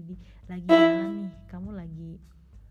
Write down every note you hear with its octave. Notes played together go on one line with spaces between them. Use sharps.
E4